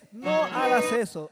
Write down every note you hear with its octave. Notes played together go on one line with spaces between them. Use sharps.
F#3 C#5
D#4 B4